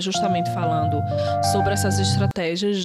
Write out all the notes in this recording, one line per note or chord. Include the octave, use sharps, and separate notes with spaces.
F3 F5
A#2
A#2
D3 F5
G2
G2
D3 D5
G2 F5
G2 G5
D3 G5
G2
G2
C3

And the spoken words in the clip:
justamente falando sobre essas estratégias